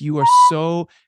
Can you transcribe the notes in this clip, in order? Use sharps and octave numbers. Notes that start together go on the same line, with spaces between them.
A#5
B5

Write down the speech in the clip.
You are so